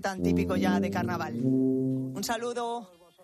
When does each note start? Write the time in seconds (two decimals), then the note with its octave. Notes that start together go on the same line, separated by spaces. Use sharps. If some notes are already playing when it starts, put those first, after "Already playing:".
0.18 F2
0.49 G2
0.95 A#2
1.40 C3